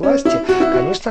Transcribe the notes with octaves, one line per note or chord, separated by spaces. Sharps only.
C#4
E4
F#4
E4
F#4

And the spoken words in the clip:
власти, конечно